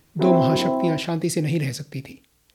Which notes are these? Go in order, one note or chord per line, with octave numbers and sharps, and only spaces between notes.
F#3 C4 E4
F#3 C4 E4